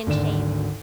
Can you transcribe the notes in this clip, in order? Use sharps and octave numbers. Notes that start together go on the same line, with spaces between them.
G#1 D2 D5 E7